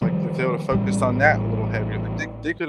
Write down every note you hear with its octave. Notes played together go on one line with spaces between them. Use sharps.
D#3 F3 G3
A1 A2 G3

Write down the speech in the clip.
Like if they would have focused on that a little heavier, like they they could